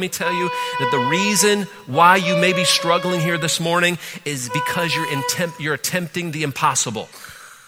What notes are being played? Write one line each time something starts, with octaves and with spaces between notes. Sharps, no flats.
B4
C#5
D5
C#5
C#5
B4
B4